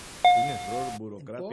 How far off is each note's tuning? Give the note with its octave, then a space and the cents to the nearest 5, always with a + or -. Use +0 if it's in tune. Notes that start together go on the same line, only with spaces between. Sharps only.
F5 +45